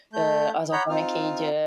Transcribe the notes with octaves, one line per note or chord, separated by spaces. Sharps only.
A3 G6
C#5 F#5 A#5 B5 G6
C4 D#4 F4 F6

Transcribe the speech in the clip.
azok, amik így